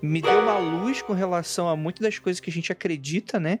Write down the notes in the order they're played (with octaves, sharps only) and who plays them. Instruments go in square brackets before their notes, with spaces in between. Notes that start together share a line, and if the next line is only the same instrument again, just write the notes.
[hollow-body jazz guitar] F#4 G#4 A#4 B4 D5 F#5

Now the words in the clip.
Me deu uma luz com relação a muitas das coisas que a gente acredita, né?